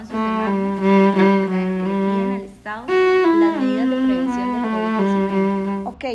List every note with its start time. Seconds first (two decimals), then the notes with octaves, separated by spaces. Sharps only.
0.12 A3
0.46 G3
0.81 G3
1.16 G3
1.51 F#3
1.86 G3
2.90 F#4
3.24 E4
3.59 C4
4.29 B3
4.64 A3
4.99 G3
5.33 G3